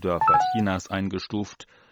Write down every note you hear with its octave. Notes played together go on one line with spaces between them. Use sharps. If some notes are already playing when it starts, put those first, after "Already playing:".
A5
E6
G#5
F#5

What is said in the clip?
Dörfer Chinas eingestuft.